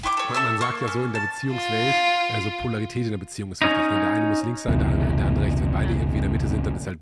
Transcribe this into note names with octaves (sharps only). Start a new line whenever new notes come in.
E4 G5 C#6 D6
A4 C#5
A4 E5 E6
A#3 C#6
C#4
A5
F4
C#4 D#4
F1 C#2 B2 E3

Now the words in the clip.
Man, man sagt ja so in der Beziehungswelt, äh, so Polarität in der Beziehung ist wichtig. Ne? Ja. Der eine muss links sein, der, Ja. der andere rechts. Wenn beide Ja. irgendwie in der Mitte sind, dann ist halt